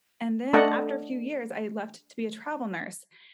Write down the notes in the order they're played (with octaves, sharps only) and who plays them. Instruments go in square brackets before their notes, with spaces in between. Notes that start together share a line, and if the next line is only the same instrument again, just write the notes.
[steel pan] A3 D4 A4 D#5 F#5 A5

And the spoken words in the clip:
And then after a few years, I left to be a travel nurse.